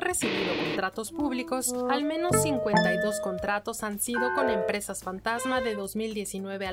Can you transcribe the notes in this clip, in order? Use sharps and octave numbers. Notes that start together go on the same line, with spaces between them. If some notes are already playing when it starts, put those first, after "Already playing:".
D4 D#4 F4 F#4 A4 A#4
E4
B3
D#5
G1 A4
F3 A3 A6
F#4 A5 C6 F#6 G6
A4 C5 D#5 E5
C5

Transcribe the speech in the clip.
recibido contratos públicos, al menos 52 contratos han sido con empresas fantasma de 2019 a